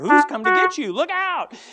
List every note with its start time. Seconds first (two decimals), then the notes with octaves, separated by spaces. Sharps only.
0.09 D4
0.45 F#4